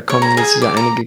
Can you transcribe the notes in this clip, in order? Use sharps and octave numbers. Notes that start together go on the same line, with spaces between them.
C#5
A#5
G#4
D5
A#5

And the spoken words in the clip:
kommen nächstes Jahr einige